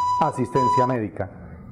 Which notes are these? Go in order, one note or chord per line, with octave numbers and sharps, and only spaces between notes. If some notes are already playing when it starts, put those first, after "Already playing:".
Already playing: B5
B5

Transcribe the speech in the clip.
asistencia médica.